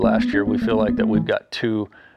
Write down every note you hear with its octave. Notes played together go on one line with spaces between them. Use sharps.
A3
B3
D4
B3
A3
B3
A3
B3
A3
E3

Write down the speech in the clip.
last year. We feel like that we've got two